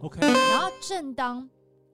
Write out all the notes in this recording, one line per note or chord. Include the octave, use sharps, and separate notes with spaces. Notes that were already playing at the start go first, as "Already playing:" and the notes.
D4
B3
C5